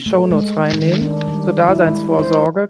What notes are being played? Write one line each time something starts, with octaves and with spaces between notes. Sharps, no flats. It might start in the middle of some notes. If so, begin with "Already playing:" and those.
A3
G#3
D#3
D4
G3
E4
G#3
C5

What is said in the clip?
Shownotes reinnehmen zur Daseinsvorsorge,